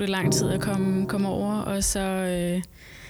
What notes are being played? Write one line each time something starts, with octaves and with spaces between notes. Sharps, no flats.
F#2 C3 D#3 G3